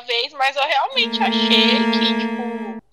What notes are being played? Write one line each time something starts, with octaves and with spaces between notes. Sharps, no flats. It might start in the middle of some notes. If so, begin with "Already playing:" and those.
A3 A#3